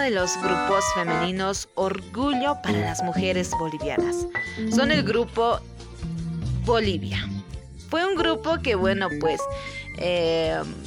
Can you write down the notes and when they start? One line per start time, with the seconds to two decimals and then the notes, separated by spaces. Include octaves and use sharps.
0.23 F#4 A5
0.42 B3 D4 F#5 E6
0.70 D#5 B5 D6
1.07 A3 B3 F4 A4 F5 F#5
2.33 F#5
2.68 G#2
2.82 F#5
2.99 F#5
3.16 F#2
3.52 A#5
3.81 D#5
3.97 F4
4.35 B6
4.57 A3
4.72 A#3
4.93 F#1
6.02 E3
6.42 B1
6.84 G2
7.22 G2
8.19 A4
8.52 E2
8.81 A2
8.97 A6
9.11 D3
9.25 G#5
9.39 C#5
9.66 C7